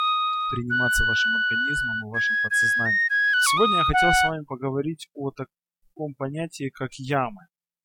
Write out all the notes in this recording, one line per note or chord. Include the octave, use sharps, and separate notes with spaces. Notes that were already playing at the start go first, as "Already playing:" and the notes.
Already playing: D#6
F#6
G#6
G#6
A#6
G#6
F#6
C#6
D#6
F#5